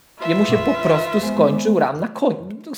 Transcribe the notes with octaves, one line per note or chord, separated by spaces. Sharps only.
F4 B4 E5
G#3 B3 C5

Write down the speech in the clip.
Jemu się no. po prostu skończył RAM na koniec.